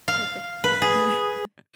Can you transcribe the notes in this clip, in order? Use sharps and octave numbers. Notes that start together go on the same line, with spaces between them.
F5
B4
G#4